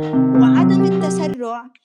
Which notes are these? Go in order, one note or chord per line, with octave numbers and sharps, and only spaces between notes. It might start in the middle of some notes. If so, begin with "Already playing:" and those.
Already playing: D#3
C3
C3
F#3
G4
G4